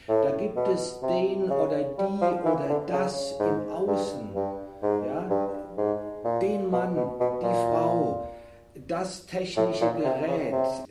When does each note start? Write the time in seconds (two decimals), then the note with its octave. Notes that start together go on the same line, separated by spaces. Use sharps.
0.09 A2
0.56 B2
1.03 C3
1.50 C#3
1.98 G3
2.21 F3
2.46 E3
2.69 D3
2.93 C#3
3.40 G#2
3.87 G2
4.35 G2
4.83 G#2
5.30 G2
5.78 G#2
6.24 A#2
6.72 B2
6.96 B2
7.20 B2
7.43 A#2
9.57 A2
9.81 A#2
10.04 C3
10.28 C#3
10.52 C3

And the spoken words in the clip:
da gibt es den oder die oder das im Außen, ja, den Mann, die Frau, das technische Gerät,